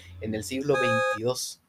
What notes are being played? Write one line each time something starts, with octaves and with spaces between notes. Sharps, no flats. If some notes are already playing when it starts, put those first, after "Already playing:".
C5 G#5 D#6